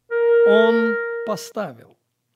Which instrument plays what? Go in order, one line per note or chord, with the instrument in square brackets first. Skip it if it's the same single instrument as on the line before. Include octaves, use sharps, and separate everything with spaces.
[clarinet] A#4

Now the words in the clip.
Он поставил.